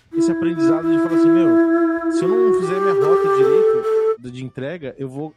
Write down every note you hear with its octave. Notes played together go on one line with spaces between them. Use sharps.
E4
E4
E4
E4
F#4
G4
A4
G4
A4
A4